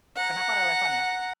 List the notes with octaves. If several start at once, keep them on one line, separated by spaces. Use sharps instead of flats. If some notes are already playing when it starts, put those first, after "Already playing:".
F#5 A#5